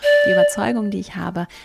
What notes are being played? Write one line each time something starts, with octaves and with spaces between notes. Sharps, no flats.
D5